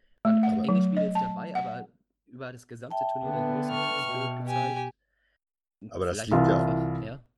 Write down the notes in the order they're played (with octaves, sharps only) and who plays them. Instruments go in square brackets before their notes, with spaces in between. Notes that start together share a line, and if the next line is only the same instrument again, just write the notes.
[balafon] A3
F#5
F#3
D#5
A5
F#5
[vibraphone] E5 G5 A5
[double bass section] D3 B3
[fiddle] C#6 F6
[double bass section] B2
[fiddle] G4 G#5 [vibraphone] G5
[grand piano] C2 E3 F4